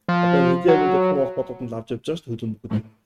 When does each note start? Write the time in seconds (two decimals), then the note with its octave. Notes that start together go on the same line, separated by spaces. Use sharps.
0.08 F3
0.68 F#3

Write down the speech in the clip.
Одоо ингээд хэдийн агунд том холбоотууд нь лавж явж байгаа шүү дээ хөлбөмбөгүүд